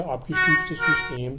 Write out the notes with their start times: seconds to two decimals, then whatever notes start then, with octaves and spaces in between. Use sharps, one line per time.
0.34 F#4
0.80 F#4 A#4